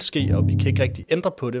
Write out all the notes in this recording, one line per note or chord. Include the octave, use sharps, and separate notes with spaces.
E2 G2 C3